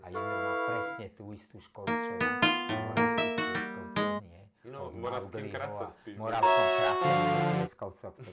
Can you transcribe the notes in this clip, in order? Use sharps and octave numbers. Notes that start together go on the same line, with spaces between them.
E4 A4 B4 F5 C#6
A#3
B3
F4
A2
A#3
E5
F#4
G3
G#3
F#4 C#5 E5 A#5
D3 F3 F5